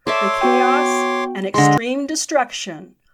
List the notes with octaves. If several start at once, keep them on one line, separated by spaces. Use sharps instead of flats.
A4 C#5 D5 E5 C6 D6
B3 F#4 G5
D3 G#3 C6 A#6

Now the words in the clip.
the chaos and extreme destruction,